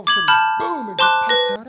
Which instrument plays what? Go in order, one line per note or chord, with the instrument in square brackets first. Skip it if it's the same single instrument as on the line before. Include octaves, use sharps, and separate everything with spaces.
[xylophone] D6 G#6 F#7
A5 B5 F6 G6
C5 A5 C6 D6 F#6
B4 A#6